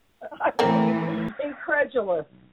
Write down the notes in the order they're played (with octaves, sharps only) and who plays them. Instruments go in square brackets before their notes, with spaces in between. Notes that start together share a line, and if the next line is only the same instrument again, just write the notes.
[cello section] A2 E3 A3 [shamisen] A#3 C4 A#4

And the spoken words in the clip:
I mean, incredulous